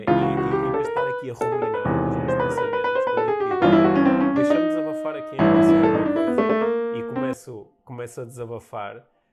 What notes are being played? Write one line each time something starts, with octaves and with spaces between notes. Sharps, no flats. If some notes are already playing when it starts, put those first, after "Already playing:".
C#2 C#3 E3 F4
F#4
F#4
G4
G4
A4
A#4
B4
A4
G#4
A4
B4
E1 E2 C3 D#3
C5
B4
A#4
B4
A#4
B4
B4
C5
B4
A4
G#4
G4
F#4
G1 G2 E3 F4
E4
F#4
C#4
C4
C#4
D4
D#4
A1 G2 E3 E4
E4
E4
A4
D#4
D4
E4
B3
A3
A3
A#3
C4